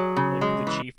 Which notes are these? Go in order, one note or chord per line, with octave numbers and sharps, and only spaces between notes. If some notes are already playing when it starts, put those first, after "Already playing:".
Already playing: F#3 G#4
C#3
G#3
E3